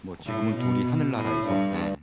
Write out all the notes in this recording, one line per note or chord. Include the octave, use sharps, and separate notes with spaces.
A2
B2
B2
A2
G2